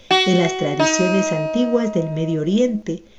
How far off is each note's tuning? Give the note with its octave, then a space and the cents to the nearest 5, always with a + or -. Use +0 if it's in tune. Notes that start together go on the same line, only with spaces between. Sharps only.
F#4 +20
D#4 +30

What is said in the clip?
En las tradiciones antiguas del Medio Oriente,